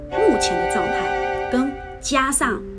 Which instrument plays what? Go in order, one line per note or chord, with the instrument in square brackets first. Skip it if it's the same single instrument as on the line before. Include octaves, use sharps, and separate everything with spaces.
[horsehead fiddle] G4 F#5 [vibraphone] C5 D5 A5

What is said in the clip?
目前的状态跟。加上